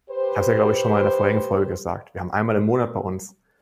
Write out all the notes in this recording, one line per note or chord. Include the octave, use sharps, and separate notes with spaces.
G4 B4 C5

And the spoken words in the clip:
Ich habe es ja, glaube ich, schon mal in der vorigen Folge gesagt. Wir haben einmal im Monat bei uns